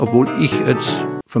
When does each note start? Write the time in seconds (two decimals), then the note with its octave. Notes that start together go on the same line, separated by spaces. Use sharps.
0.06 A#3
0.26 C3 C4 D#4
0.51 B2 D#3 G#3 D#5
0.73 D#4 G4 A4
0.85 D3 E3 F#3 G#3
0.98 F#4